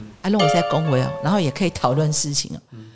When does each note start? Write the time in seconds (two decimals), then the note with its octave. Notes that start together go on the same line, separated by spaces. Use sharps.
0.39 G#4 D5 F5 D6 F6 G7
0.85 C#5 A5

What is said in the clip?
啊，弄也在恭维哦，然后也可以讨论事情哦，